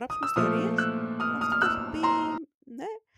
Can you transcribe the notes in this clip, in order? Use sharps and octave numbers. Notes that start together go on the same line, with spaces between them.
D#6
E6
A#2 F3 A3 D#6 F6
E6 F#6
D#6 F6
D#6 F6
F6
E6 F#6
A#5 C6